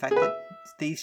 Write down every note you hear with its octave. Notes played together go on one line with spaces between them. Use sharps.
G#4
B4
E5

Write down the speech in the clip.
fact that these